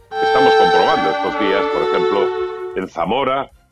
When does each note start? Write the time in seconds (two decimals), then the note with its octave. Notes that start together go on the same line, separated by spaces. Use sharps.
0.14 A4 G5
0.95 D4
1.35 A4
1.75 F#4